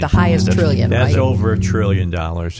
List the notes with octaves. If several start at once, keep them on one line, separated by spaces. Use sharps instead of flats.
F#2 A2 F#3